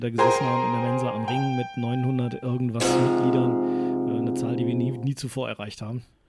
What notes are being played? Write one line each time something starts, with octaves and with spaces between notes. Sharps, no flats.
G#4 A#4 C5 G5 G#5 A#5
G5
G#2 C3 F3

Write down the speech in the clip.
da gesessen haben in der Mensa am Ring mit 900 irgendwas Mitgliedern. Äh, eine Zahl, die wir nie, nie zuvor erreicht haben.